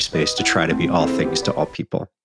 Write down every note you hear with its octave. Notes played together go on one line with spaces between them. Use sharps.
B4 D#5
E4 F#5
A3 C4
C4 E4 G#4 A4 C5
B3 G4
B4 D5